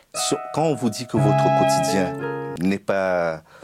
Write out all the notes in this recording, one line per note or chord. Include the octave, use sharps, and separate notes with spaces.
D#5 E5 F#5
C#3 G#3 F#4 E5 G#5
A4
F4 G#4 A#4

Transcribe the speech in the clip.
Quand on vous dit que votre quotidien n'est pas